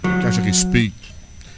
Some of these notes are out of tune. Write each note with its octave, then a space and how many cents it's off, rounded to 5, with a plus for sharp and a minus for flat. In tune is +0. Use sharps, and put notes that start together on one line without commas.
F#3 -25